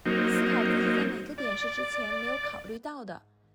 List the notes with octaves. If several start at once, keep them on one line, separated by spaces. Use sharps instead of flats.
F#3 A#3 C4 D#4
D5